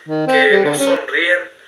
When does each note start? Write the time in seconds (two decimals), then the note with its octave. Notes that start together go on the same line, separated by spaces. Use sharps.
0.09 D#3
0.27 C4
0.52 G3
0.64 D3
0.78 C#4